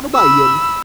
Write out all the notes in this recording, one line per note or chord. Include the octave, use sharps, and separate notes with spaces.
B5 E6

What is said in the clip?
no Bahia, né?